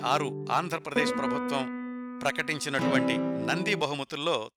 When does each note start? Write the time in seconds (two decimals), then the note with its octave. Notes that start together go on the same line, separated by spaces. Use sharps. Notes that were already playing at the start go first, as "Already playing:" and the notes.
Already playing: D3 G3
0.96 B3
2.79 E3 G3 C4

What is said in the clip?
ఆరు ఆంధ్రప్రదేశ్ ప్రభుత్వం ప్రకటించినటువంటి నంది బహుమతుల్లో